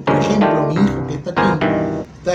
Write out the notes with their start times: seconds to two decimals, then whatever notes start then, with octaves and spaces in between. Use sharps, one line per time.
0.07 D2 G2 F3 G#3 A#3 C#4
0.41 D#3 A3 D4 F4 G4
0.76 C2 G2
1.37 G1 E2 B3 A#4 C5 G#5
1.61 G2 B2 D#3 E3